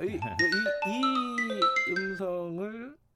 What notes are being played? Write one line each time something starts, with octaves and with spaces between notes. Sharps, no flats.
A5
A#6
F#6
D5
A5
E6
D#6
B6
C5
E6
C7
G6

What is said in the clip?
이, 이, 이 음성을